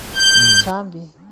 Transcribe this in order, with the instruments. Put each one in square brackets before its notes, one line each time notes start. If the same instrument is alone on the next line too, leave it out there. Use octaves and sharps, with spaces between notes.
[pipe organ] G6